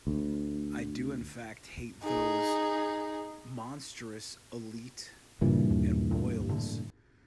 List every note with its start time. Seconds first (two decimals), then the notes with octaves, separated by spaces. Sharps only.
0.07 D2
2.03 D#4 G#4
5.41 G2 A#2 C#3 E3
5.70 D#2
6.11 D2
6.49 A2 D3